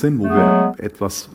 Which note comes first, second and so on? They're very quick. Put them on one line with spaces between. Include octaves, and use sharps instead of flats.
A3 B3 G#4 G#3 F#3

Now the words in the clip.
sind, wo wir etwas,